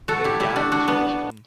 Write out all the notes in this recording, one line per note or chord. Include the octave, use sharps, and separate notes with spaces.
F#4 A4
E4 G4
E4 G4
D4 F#4
D4 F#4
B3 D4